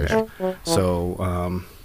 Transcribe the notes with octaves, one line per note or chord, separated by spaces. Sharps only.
A3
F#3
E3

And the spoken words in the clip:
in there. So um,